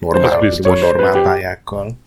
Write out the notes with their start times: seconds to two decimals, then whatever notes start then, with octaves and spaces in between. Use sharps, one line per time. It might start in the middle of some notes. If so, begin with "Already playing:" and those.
0.14 C5
0.32 D5
0.65 C#5
0.82 C5
0.99 B4
1.15 G4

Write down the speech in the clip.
normál, az biztos, normál igen. pályákkal.